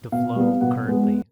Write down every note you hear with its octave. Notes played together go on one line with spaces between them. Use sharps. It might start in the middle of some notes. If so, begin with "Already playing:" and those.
B2 F5
G3 B3
B2 F#5
G#3 B3